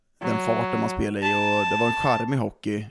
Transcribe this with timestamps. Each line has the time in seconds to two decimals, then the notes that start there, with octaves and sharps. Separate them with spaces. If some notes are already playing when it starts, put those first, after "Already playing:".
0.22 F#3
1.23 A5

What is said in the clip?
den farten man spelar i och det var en charmig hockey.